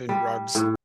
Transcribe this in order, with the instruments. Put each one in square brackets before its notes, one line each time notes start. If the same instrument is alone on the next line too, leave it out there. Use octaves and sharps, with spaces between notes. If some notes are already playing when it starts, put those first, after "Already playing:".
[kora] G3
A2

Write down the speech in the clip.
in drugs